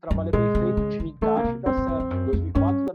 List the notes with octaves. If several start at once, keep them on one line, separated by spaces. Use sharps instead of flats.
F#2
A#2 G#3
C3
C#3
D3
E3 A3
C#3 A#3
C3
F#2 C4
F#2
F#2
F2
F#2
F2
G2 C#4